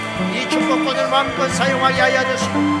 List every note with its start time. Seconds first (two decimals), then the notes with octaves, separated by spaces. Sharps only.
0.19 F#3
0.52 D#4
0.94 D#5
1.37 F3
1.99 D5
2.24 C5
2.54 D4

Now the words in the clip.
이 축복권을 마음껏 사용하게 하여 주시고